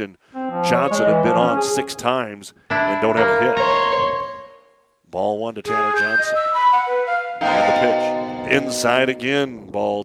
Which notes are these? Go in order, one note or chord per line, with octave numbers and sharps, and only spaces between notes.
C4
F3
C#5
G#3
E3
F3
C#4
G#4
D4 E4
A#3
C#5 A#5 C6
G#4
G6
D#5
E6
B5
F#5
B4
F5
B2 A#3 D#4 C5 F5 G5